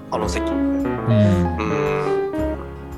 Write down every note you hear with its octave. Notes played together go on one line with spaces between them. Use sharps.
F2
E4
C#4
B2
A2
D#5
F3
G#5
D3
G4
D#4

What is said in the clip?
ああの席みたいうな。ん。うーん。